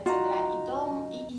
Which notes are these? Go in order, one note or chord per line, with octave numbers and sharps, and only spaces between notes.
D#4 F4 F#4 A#5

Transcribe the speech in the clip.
etcétera. Y, todo, y, y